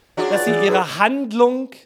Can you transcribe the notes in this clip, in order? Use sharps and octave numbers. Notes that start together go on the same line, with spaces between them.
F#3 C#4 D4 F4 F#4 G#4 D5
B4 D5 F#5 G5
E3 G#4
G#2 A4 B4